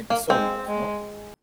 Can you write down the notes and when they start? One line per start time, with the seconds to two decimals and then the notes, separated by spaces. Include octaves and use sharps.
0.10 A#3
0.30 G#3 C4
0.67 G#3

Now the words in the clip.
episodios, ¿no?